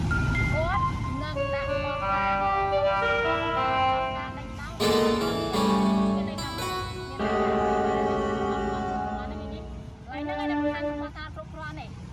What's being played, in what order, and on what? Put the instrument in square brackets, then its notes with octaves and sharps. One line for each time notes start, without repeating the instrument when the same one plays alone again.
[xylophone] F6
C7
C6
[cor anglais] C#5
D4
G3
G4
D5
G3
A#4
E4
C4
[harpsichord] G#3 A#3 B3 F4 A4 D5
E3
G3 A3 C#4
E4
F#4 B4
[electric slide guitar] G#3 A3 [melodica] C#4 F#4 [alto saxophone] G4
[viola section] D4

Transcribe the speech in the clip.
គាត់នឹងដាក់កោះតាងរហូតរហូតដល់ចប់ការដេញដោលប្រសិនបើមានមានន័យថាម៉េចមានន័យថាអ្វីអ្វីដែលមានពីមុនមកគឺអត់គ្រប់គ្រាន់ទេថ្ងៃនេះកន្លែងហ្នឹងឯងដែលបង្ហាញចំពោះថាគ្រប់គ្រាន់ទេ